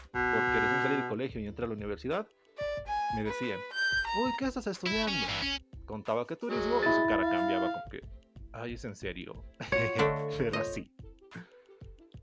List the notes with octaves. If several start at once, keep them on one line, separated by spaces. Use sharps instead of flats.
B2
D5
G#5
B4
G6
A#5
E4
C#4
G2 E3
C#4
F#3 G#3
E4 A6
F5
F4 F#4 C#5
D3 A3 D4 A4 D#5 F5
F4 C5 C#5 D#5